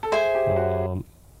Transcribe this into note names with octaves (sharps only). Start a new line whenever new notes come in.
A4
G#4 C5 E5 G#5
G4
F#4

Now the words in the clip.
Uh,